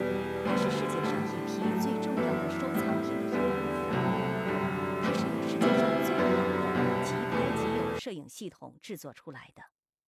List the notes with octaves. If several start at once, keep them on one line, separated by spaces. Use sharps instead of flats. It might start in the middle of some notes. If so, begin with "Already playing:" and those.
Already playing: E2 B2 G3
D2 D3 G3 B3
A2 G3 D4
A2 F#3 A3 D4
F#2 E3 B3 E4
A2 G3 C4 E4
E2 D3 G3 B3
C2 C3 F#3 A3
F#2 D3 G3
A2 E3 G3 C4
D2 C3 G3 B3 E4
F#2 D3 G3 B3
C2 B2 G3 D4
E2 B2 A3